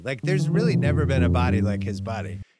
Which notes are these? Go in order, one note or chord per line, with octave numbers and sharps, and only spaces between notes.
D3
E3
F3
B2
F2
F2
G2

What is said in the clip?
Like there's really never been a body like his body.